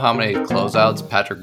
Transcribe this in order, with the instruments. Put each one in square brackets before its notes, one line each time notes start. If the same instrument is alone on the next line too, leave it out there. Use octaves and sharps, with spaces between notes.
[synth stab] C3
C4 D#4 A4 A#4
B2 F3 A#3 B3
D#3 F#3 G#3